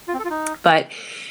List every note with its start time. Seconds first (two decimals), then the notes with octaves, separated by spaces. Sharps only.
0.08 F4
0.14 C4
0.19 A4
0.25 F4
0.30 D#4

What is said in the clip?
But